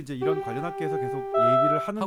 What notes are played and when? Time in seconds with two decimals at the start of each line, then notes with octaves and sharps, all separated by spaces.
0.22 G4
1.34 E5